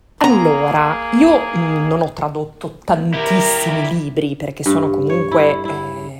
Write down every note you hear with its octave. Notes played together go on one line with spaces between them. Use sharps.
A#3 B3 G#4 A#5
E4 G4 A#4 A#5
G2
C#5
E4
E4